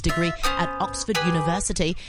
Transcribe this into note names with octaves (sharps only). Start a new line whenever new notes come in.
F4 E5
B3 C#4 C5 D#6
G4 G#4 B4 G#5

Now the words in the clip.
degree at Oxford University.